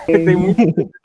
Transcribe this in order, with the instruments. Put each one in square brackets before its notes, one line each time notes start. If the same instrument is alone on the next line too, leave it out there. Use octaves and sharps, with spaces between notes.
[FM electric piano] E3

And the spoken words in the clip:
Tem muitos